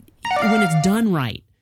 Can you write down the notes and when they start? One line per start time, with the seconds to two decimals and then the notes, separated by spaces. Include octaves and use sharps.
0.25 A#5
0.31 F#5
0.36 D5
0.42 F5